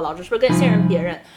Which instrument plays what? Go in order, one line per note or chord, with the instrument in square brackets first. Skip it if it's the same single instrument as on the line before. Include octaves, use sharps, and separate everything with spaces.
[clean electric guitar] C2 F3 D#4 F4 G#5 B5